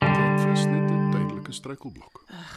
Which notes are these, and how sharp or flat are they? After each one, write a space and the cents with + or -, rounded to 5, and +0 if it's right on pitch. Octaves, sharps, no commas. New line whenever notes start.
D3 +0 G3 +0